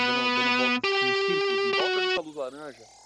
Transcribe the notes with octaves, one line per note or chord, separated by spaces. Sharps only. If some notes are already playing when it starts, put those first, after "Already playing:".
Already playing: B3
G4
G4
F#4